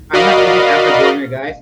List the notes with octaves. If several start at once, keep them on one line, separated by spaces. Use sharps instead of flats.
F#4 A#4 D5 D#5 F5 B5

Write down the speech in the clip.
I'm not dissing Afterburner, guys.